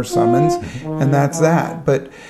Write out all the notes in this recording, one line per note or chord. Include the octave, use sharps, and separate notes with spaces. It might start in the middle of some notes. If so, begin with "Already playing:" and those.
F4
D#3
E3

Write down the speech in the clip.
a summons, mm-hmm. and that's that. But